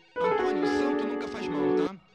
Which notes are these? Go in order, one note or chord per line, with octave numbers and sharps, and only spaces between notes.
B4
A4
G#4
B3 D4 F#4 A4
G#4
F#3 B3 D4 F#4 A4